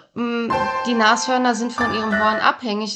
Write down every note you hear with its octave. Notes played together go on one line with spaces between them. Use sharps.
C5 G5 A5 C6
D6 A6
E5 F#6 A#6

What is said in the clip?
Mm, Die Nashörner sind von ihrem Horn abhängig.